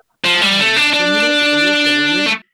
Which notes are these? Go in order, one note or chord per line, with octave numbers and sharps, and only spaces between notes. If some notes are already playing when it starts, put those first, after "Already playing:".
F3
G3
A3
D4
D4
A3